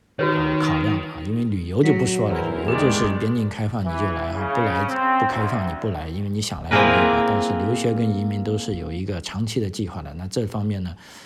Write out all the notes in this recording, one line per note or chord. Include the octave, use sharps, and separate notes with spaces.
D#3 F#4 B4 C#5
F#3 B6
E2 C4 E4 A#4
D#3 G#3 G4 D5
E3
C#3
C4
D2
A#3 C4 E4 G#4 A#4 B4